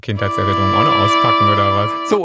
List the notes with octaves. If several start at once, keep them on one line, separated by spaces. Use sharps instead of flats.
E4 D5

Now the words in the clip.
Kindheitserinnerungen auch noch auspacken oder was? So,